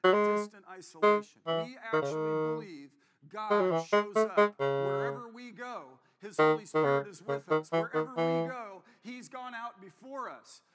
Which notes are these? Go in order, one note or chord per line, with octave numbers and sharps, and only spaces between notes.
F#3
G#3
G#3
E3
D#3
C#3
D#3
G#3
F#3
E3
G#3
A3
G#3
C#3
D#3
D#3
C#3
C#3
D#3
E3
D#3
E3